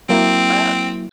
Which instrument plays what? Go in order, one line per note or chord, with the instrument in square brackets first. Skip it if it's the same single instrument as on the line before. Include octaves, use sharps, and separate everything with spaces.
[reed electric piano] F#3 A#3 E4 [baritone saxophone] C4